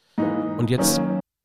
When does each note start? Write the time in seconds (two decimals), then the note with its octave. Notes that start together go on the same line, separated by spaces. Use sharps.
0.18 G#2 E3 A#3 D#4
0.78 F#2 D#3 A#3 C#4